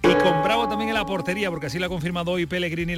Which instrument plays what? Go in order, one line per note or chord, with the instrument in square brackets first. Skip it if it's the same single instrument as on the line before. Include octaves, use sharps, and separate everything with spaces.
[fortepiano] D3 B4 G#5 [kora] C#4